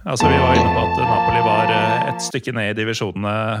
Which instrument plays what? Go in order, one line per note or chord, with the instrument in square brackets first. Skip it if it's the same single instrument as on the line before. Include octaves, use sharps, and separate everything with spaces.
[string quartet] F2 A3 B3 [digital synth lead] A5
[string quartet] F3 A#3